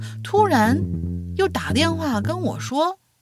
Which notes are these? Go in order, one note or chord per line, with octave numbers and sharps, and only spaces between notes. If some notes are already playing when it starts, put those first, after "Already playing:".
Already playing: A2
G#2
F#2
G2
F2
E2
F2
F#2
G2
F#2
G2
A2